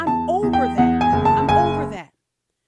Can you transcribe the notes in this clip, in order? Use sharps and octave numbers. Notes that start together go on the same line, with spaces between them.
E2 A5
E2
G5
E2 F#5
G#5
F#1
A5
F#1 G#5